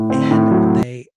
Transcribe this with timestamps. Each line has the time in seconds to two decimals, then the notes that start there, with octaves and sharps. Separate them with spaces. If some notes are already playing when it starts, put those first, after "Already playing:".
Already playing: A2
0.10 C4
0.31 A2
0.51 F#3